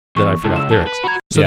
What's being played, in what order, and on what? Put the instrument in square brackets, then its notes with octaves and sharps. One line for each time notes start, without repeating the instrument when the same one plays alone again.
[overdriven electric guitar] E2 [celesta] C#6
[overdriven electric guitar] C#2 [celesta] E4 A5
[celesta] E6 E7
[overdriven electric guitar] F2 A2 [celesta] A5
[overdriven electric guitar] B4
[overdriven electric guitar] F#4 A#5 [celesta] B5 G#6